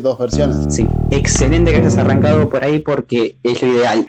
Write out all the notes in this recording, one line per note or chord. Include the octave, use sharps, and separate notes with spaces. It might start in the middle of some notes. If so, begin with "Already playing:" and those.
D2
D#1
A#1
G2 A#2 F#3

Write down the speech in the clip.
dos versiones. Sí, excelente que hayas arrancado por ahí porque es lo ideal.